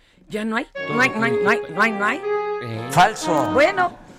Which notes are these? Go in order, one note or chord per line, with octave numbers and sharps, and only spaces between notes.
F#2 D#3 F#3 C#5
G#4
C3 F3 A#3 G4
G#4
A#2 F3 A#3 A4
D#4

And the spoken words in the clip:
¿Ya no hay? No hay, no hay, no hay, no hay, no hay. Eh, Falso. Bueno,